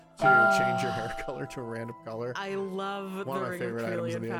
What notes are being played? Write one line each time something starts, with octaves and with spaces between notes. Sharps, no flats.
E5 G5 F6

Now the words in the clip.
to change your hair color to a random color. I love One the of my ring favorite of items in the power.